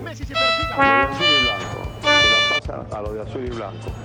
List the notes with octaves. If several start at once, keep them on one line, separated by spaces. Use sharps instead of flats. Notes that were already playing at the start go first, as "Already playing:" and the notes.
E5
C#4
D5
D4 D5